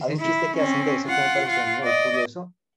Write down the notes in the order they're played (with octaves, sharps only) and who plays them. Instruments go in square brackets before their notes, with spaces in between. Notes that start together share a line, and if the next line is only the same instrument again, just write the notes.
[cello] E4
C4 C#4
F4 F#5
F4 F#5
D5 D#5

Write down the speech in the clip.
Hay sí, un chiste que hacen de eso que me pareció muy curioso